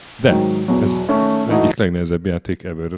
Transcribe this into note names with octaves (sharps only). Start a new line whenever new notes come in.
G#2 D#3 F#3
E2 B2 F#3
D#3 A3 C#4
E3 A3 D#4 F#4